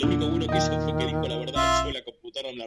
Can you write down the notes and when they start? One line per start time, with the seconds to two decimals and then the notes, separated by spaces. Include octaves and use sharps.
0.03 E2 A#2 D3
0.49 D#3 D#5 G5
1.56 B1 C#4 F4 E5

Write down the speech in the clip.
Lo único bueno que hizo fue que dijo la verdad, yo la computadora me la